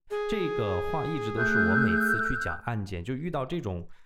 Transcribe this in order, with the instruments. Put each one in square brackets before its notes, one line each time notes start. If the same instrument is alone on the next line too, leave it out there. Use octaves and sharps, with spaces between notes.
[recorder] G#4
[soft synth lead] A3 [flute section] E6 F#6 G6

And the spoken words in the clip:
这个话一直都是我每次去讲案件，就遇到这种